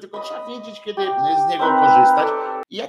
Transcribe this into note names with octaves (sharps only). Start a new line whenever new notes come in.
D#5 B5
G4
C4 D#4 A#4 B4
A4 D5